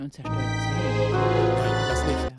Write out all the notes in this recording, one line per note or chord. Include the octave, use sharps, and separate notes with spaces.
A1 D#4 G5 B6
G#4 C5
F#3 F4 F#4 G#4 B4 C5
B5 F#6 A6
D2 C3 D#4